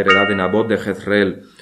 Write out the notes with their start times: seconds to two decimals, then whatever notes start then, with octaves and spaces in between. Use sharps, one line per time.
0.08 D#6 F6 A#6 C#7 F7